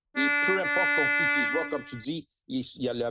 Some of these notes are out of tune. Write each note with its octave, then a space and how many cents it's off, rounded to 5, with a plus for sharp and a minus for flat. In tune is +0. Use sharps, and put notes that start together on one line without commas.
D4 -20
D4 -20